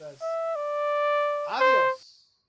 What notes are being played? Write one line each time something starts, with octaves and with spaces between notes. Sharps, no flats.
E5
D5
C5